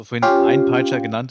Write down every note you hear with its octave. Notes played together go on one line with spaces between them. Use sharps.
C#4 F4 G4 F5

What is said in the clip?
auch vorhin Einpeitscher genannt,